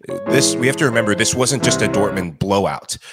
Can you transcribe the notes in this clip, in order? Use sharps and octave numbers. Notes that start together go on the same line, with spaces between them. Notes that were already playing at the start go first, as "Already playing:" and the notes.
C#5
A2 E3 G#3 C#5
C5
C2 C3 E3
C#5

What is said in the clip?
This we have to remember. This wasn't just a Dortmund blowout.